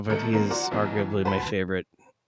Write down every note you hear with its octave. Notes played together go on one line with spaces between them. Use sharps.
G#1 D#3 A3 A4 A#5 C#7
D#3 A#3 C4 A#4
F4 F#4 A#4 D5 F#5
A1 B2 E3 A#4 A#5
E3
F#4 B4 C5 G#5 A5 B5